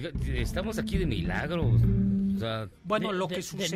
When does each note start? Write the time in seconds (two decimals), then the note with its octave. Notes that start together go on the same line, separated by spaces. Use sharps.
0.15 C2
0.38 A3
0.94 E3
1.24 F3
1.62 A#1
1.83 G3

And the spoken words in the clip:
estamos aquí de milagro. O sea, Bueno, De- lo que sucedió.